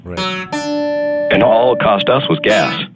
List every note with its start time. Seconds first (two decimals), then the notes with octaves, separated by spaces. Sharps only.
0.17 F#3
0.52 D4
2.49 B3 E4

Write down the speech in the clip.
Right. And all it cost us was gas